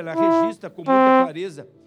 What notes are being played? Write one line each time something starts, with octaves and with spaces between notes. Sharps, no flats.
E4
C4